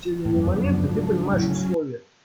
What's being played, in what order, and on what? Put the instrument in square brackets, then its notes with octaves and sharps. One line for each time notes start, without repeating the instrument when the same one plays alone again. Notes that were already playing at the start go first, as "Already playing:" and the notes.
[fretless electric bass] A2 [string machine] C#3 F3 B3 D4
[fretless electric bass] F#2
F2
F#2
[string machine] G#2 F#3 A3 D4
C#3 F#3 C#4
[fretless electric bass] A2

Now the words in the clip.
те или иные моменты, ты понимаешь условия.